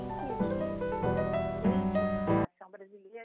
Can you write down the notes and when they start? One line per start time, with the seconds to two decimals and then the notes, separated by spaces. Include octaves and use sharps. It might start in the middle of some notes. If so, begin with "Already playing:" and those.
Already playing: B2 G3
0.10 A5
0.19 G5
0.30 A4
0.40 G2 E3 G3 B4
0.51 C5
0.61 D#5
0.81 B4
0.92 A4
1.02 E2 B2 G3 B4
1.17 D#5
1.33 E5
1.64 G2 F#3
1.95 D#5
2.27 A2 E3 G3